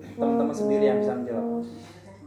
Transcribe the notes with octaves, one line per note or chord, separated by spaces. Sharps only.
A#3
G#3
A#3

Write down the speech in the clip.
teman-teman sendiri yang bisa menjawab.